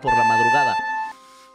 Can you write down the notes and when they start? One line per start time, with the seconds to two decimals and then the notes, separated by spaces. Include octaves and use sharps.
0.07 A5